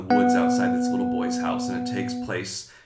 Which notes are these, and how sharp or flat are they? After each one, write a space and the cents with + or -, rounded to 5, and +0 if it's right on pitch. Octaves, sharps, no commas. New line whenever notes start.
B3 +0 F#5 -10